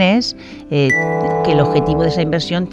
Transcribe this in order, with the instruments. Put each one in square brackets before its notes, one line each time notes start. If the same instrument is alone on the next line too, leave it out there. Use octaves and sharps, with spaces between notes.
[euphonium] D3 [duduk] E3 [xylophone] B6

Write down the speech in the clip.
es eh, que el objetivo de esa inversión